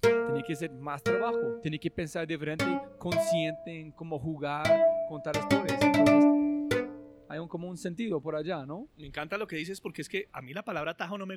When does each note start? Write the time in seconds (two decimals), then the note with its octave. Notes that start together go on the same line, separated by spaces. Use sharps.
0.03 A#3
1.06 A#3
2.59 C#4
3.12 E4
4.65 E4
5.34 D4
5.51 C#4
5.69 C#4
5.81 D4
5.94 E4
6.06 D4
6.71 B3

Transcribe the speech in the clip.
tiene que ser más trabajo. Tiene que pensar diferente, consciente en cómo jugar, contar historias. Entonces, hay un, como un sentido por allá, ¿no? Me encanta lo que dices porque es que a mí la palabra atajo no me